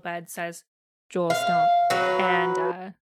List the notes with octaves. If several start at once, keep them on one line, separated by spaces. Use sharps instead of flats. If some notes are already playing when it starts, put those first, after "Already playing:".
F5
F#3 B4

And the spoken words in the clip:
bed says, "Joel, don't." And uh